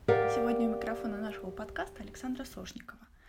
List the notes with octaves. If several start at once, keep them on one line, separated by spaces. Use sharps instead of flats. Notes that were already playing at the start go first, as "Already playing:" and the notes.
G4 A#4 D5 F5 F#5